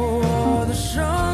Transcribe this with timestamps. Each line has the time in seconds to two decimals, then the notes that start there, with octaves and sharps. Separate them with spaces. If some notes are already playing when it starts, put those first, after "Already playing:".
0.24 E3
0.34 C3
0.45 C4
0.56 G#2
0.67 G2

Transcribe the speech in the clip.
我的生